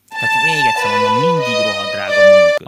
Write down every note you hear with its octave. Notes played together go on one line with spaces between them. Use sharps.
A5
B4
D#5
D5